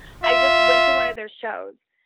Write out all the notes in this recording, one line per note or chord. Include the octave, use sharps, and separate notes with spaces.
F4 E5